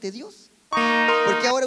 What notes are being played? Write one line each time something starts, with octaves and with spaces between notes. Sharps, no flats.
A#3 D#4 C#6
A#4 C6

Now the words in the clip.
de Dios? ¿Por qué ahora